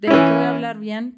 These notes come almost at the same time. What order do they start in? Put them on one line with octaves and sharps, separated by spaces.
E4 C#4 E3